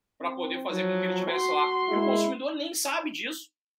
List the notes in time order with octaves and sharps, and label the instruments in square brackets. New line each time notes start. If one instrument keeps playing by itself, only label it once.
[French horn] C4
[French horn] F3 [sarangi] F#3
[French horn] F#4 [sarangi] C6
[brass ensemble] G#3 E4